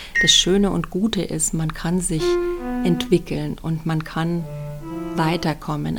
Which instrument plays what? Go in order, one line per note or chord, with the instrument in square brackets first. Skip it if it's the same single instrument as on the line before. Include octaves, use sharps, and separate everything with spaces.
[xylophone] A#6 C7
[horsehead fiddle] F4
B3
[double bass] D3
F3 E4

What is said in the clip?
das Schöne und Gute ist, man kann sich entwickeln und man kann weiterkommen.